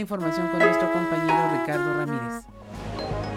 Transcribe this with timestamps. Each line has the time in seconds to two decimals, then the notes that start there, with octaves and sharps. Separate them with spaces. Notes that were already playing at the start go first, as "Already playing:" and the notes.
0.20 E4
0.60 G#4 C#5 E5
1.28 F#4 G#5 A#5
1.72 F4
2.06 A#3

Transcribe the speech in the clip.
información con nuestro compañero Ricardo Ramírez.